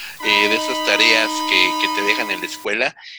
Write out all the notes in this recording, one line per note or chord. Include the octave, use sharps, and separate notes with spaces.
D#4 B5